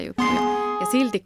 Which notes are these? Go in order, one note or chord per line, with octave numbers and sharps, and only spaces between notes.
B3 G#4 C6 C7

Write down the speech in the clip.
juttuja. Ja silti